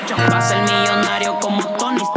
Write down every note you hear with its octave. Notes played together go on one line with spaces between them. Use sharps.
A#2 A#3 F5 F#6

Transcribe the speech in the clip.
Pa' ser millonario como.